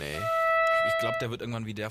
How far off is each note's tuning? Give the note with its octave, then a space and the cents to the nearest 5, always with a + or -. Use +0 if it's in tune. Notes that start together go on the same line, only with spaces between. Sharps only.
E5 -10